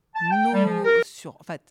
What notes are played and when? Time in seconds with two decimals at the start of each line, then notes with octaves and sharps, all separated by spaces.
0.15 A5
0.31 G5
0.53 G3
0.65 F3
0.84 A#4